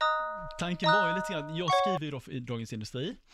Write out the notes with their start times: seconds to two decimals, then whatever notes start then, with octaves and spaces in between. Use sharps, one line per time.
0.01 D#5 A#5 D#6 F#6
0.84 D#5 A#5 D#6 F#6
1.68 C#5 F#5 C#6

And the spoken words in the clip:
tanken var ju lite grann, jag skriver ju då i Dagens Industri,